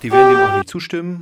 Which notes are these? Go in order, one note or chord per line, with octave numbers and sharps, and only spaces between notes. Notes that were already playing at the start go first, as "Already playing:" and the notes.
G4